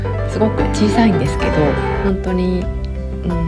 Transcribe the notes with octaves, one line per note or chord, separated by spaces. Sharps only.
D2 B4
E5
D5
C3 G3 C5
B4
D2 D4
E4
C3 G3
F4
F1 G4
E2 C3 D5
C5
F1 B4
A4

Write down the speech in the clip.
すごく小さいんですけど本当に